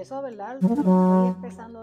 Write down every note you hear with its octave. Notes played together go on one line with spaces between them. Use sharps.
F#3
A#3
D4
F#3